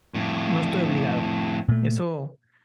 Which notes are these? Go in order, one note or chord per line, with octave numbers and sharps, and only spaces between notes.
F2 A2
A#2 A3